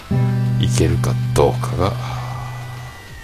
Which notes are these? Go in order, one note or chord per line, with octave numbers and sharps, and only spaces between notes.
B2 G3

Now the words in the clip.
いけるかどうかが。